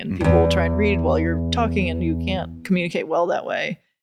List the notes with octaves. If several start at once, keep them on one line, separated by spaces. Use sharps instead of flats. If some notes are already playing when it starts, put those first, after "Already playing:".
E2 G2